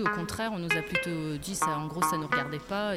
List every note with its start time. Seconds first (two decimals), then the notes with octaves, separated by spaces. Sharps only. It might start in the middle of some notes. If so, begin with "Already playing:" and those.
0.06 G#3
0.71 G#4
0.95 C5
1.62 D#3
2.02 D#3
2.32 B3